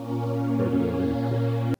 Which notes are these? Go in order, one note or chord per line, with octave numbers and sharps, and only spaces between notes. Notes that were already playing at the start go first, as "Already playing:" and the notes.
Already playing: A#2 A#3 C#4
C#4
A#2 A#3 C#4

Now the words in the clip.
Pedro le dijo,